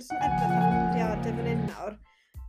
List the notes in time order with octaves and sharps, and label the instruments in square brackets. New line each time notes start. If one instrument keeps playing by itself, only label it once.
[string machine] D#2 C#3 F3 A#3 [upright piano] F#5
[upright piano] G#5
F#5
G#5
F#5
G#5
F#5